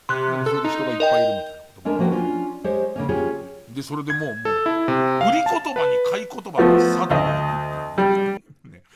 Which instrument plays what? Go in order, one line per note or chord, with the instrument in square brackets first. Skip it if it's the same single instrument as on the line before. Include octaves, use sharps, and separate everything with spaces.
[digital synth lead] C3 [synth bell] C6 F#6
[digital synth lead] A4
D#4
[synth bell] A#4 D#5 G5 [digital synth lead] G6
[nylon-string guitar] G#3 C#4 D4 A#4
F3 A#3 F#4 B4 G5
C#4 D4 F4
G#3 G4 C5 C#5
C#3 A#3 C#4
C#4 F4 G4 G#4 C#5
[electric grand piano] G#6
A4
E4
C3
F5
A5
B4
[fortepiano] F3 A3 B3
D2 D#5
G3